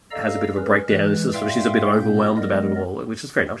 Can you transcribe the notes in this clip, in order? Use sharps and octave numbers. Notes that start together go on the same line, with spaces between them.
A4 D5 D#5 F5 A#5 E6
G3 C#4 G#4 A#4 B4
E3 G#3 F#6
A2 D5 E5 F5 G5 C6
A#2 A#3 C4 C#4 G6
F#3 G#3 B3 A#4 D5 D#5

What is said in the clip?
has a bit of a breakdown. And of, she's a bit overwhelmed about it all, which is fair enough.